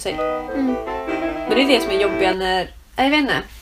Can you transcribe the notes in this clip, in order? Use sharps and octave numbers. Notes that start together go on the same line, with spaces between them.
D#3
B4 D#5
B3
A2 A4 C5
A3 G4 B4
C4 F#4 A4
D#3 E4 G4
E4
D#3
E4
B3 D#4 F#4
A2 E4 G4
A2
A2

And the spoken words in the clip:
sig. Mm. Men det är det som är jobbiga när, jag vet inte,